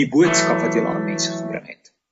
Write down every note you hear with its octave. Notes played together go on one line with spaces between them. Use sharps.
E3 F#3 A3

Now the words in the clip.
die boodskap wat jy aan mense gebring het.